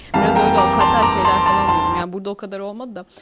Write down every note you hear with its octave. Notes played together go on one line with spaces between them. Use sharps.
F2 E3 G3 A#3 F5 A5
G5 A#5
A#5 D6
D6
A5 C6
A#5 D6
A5 C6
A5 C6
A5 C6